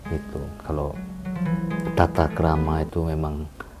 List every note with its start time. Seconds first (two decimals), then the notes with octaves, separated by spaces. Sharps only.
0.05 G#3
0.95 F#3
1.25 F#3
1.35 F3
1.45 E3
1.70 G#3
1.85 G#3
2.15 G#3
2.30 A3
2.55 B3
2.65 C4